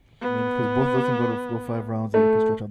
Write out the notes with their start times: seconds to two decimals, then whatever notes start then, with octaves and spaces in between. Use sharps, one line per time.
0.21 B3
2.14 A3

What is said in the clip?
mean because both of those can go to go five rounds, they can stretch out